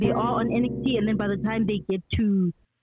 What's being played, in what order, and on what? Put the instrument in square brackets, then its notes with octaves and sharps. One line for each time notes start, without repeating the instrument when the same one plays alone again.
[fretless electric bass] C#2 B2 A#3